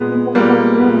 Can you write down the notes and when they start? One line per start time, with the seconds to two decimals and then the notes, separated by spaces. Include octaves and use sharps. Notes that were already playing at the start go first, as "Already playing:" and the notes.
Already playing: A#2 G#3 B3
0.35 A#2 G3 G#3 A#3 B3
0.80 A#2 G#3 B3